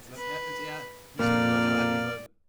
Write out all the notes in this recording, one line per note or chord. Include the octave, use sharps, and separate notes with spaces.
B4
F2 A#2 A#3 D5 F6